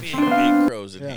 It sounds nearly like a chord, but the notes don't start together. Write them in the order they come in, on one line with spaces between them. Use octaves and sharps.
C4 D4 C5 B3 F5